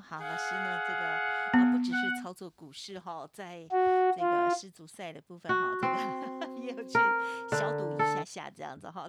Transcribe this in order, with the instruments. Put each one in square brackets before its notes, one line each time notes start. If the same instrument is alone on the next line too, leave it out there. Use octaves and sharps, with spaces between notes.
[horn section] G#4 F5 F#5
[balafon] B3
[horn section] F#5
[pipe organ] F#4
F4
[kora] F#4
C4
A#4
D3
A4